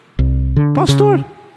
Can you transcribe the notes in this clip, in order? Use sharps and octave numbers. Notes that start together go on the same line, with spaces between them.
C2
D3
C#3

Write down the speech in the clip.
Pastor,